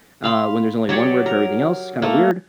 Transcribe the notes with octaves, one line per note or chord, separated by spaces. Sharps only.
F5 B5 C6
F#3 G4 C#5 D5
A#4
A3 A#3